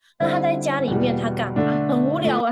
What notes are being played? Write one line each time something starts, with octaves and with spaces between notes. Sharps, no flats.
D3 G3 C4 E4
E2 B2 G3
D3 A3 D4
F3 A3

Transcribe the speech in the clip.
那他在家里面他干嘛？很无聊啊！